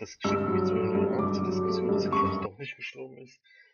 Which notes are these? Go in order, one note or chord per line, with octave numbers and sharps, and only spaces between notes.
G2 E6
F#3
A3
G2
G2 D6
F#3
A3
G2
F#2 C#6